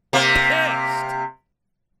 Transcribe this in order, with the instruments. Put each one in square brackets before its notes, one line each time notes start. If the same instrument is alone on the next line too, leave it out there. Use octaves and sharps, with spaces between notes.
[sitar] C3 A#3